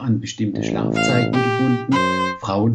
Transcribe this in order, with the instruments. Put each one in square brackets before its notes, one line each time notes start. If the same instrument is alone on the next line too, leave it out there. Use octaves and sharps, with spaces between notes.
[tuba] A1
[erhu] F5
G4
[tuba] F#2 [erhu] C5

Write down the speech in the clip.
an bestimmte Schlafzeiten gebunden. Frauen